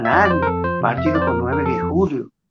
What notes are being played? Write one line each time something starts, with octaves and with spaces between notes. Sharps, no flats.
E5
F2 D5
D5
F2 C5
A#4
F2 A4
F3 C5
C3
F2 E5
C5
F2 D5
C5
F2 A#4
F2 A#4
F3 A4
F2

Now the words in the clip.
nadie, partidos con 9 de julio,